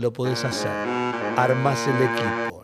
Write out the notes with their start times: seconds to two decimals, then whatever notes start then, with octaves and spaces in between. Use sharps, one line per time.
0.24 G#2
0.29 A#2
0.52 F#2
0.57 G#2
0.85 B2
1.13 A#2
1.21 G#2
1.30 A#2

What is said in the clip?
lo podés hacer, armas el equipo,